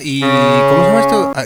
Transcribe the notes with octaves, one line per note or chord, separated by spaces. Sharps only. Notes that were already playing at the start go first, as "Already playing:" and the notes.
C#3 C#4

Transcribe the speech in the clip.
y. ¿Cómo se llama esto? Ah,